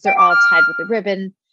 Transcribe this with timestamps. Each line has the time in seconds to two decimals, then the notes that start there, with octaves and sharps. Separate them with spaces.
0.06 G5
0.17 D6
0.29 F6